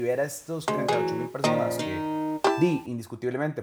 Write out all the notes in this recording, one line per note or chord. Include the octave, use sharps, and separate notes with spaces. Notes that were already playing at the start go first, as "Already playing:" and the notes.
D2 G#3
E3 F#3 G#4
A#2 C#3 F3 D#5
D#3 D#4
E4 G4 A5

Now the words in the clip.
ver a estos 38 mil personas que, di, indiscutiblemente